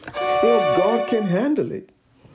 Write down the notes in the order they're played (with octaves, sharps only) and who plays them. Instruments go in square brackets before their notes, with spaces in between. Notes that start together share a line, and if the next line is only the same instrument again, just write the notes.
[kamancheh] F#4 D5